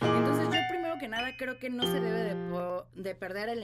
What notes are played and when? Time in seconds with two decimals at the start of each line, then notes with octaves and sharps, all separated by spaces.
0.01 A#2 E3 G#4 D#5 D6 F#7
0.51 F#5 A6 C7 F7
1.16 D#7 F#7
1.82 F3 G4 G7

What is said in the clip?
Entonces yo primero que nada creo que no se debe de, po- de perder el